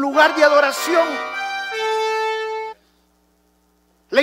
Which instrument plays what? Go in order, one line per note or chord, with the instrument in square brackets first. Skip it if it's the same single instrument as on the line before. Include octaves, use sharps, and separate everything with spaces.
[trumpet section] C#5 D5 F5 G5 G#5 C6
C4 F#4 A#4 D#5 B5 D6
G5
A4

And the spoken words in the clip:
lugar de adoración. La